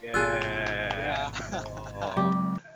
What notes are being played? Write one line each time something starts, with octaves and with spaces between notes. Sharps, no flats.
G#1 B2 F4 G#4 A4 E6 F#6
C#3 F#3 G#3 C4 G4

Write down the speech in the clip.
イいエやーイ。